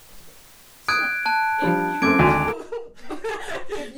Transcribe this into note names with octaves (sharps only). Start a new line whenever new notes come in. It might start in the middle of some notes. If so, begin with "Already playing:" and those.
D#6 F#6 G#6 D7
A5 F#6
F3 G3 D4
F#2 A3 C4 D6 G#6 D7
G#1 D2 G#5